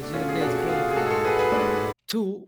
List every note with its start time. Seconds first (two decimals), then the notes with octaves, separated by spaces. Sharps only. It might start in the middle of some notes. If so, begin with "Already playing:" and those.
Already playing: B2 A3 D4
0.13 C#4 F4
0.29 G#4
0.41 B2 A3 D4 F#4
0.69 F4 G#4
0.91 G#4
0.96 G#2 G#3 F#4 A4
1.06 G#4
1.10 F#4 A4
1.25 G#4 B4
1.39 G#4 B4
1.52 G#2 G#3 D4